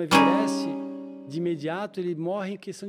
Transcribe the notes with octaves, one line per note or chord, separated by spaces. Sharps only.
G3 C#4 D#4 G#4